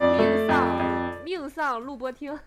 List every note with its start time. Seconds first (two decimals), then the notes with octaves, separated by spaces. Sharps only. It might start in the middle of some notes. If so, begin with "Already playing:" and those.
Already playing: F2 D5
0.19 A3
0.49 F2
0.79 F2